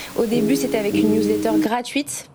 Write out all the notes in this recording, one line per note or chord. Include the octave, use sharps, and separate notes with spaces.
C#3 E3 G#3
G2 D#3 G#3
D#3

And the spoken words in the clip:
Au début, c'était avec une newsletter gratuite.